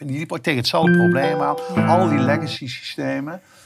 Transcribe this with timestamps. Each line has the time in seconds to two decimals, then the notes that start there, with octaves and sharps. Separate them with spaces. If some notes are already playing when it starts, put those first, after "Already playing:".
0.83 F3 F4 G6
1.22 B4 G5
1.77 A2 E3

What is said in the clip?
En die liep tegen hetzelfde probleem aan. Ja. Al die legacy systemen.